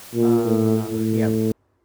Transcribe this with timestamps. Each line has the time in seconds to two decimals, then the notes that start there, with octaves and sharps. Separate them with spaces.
0.15 A#2
0.45 A2
0.90 A2